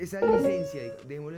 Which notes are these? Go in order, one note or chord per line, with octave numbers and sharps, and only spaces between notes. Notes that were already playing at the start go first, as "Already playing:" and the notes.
A#4
A4
A#4
C#4
C#5